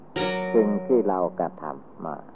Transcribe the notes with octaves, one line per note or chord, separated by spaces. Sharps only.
F#3 A#4 A#5 D6